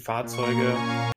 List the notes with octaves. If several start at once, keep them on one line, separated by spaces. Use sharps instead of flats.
A#2
C#6
A#3 A#5
C#4 A#5
G#5
A#2
F5